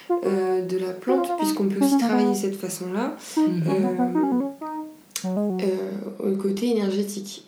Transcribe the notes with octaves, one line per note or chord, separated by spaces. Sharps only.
F4
F#4
F#4
F4
F4
D#4
C#4
C#4
A#3
B3
D#4
C#4
B3
B3
D#4
C#4
B3
C#4
D#4
F#3
G#3
F#3